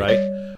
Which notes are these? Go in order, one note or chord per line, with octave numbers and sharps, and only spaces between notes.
G3 C#5